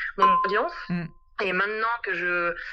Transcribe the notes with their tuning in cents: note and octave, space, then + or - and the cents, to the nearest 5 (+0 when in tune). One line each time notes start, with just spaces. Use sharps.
C6 -20